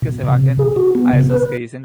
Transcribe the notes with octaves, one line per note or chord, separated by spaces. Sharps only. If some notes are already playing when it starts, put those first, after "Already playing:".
B2
C3
G#4
F#4
B3
C3
B4